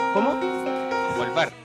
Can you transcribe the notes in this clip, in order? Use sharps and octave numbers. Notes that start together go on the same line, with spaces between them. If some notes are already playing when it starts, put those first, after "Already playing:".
Already playing: C4 A#4
C4
F#4
C4
A#4
F#4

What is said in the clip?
¿Cómo? Como el VAR.